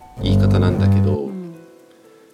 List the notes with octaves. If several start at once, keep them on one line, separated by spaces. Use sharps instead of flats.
G1
G2